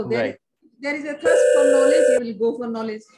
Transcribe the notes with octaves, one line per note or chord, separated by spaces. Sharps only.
B4 C5 D5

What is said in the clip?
there right. there is a thirst for knowledge you will go for knowledge